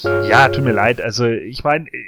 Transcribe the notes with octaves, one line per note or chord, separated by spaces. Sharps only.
G2 F4 G#4 C#5 F6